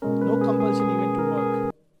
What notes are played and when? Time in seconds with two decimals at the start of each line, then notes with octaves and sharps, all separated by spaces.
0.02 B2 G#3 C#4 A#4
0.21 B4
0.41 G#4
0.60 G#4
0.80 G#4
0.99 G#4
1.19 A#4
1.38 G#4